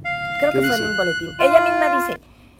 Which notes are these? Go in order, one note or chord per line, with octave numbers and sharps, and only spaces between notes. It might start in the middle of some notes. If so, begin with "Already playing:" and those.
F5
F#6
F4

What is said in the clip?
Creo que fue en un boletín. Ella misma dice